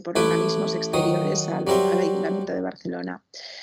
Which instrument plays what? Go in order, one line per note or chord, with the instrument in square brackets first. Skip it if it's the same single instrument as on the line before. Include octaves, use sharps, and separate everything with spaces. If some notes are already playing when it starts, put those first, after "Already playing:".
[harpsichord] A1 A3 E4 B4 D6
D#3 F#3 D#6
F#3 G3 A#4 C5 E5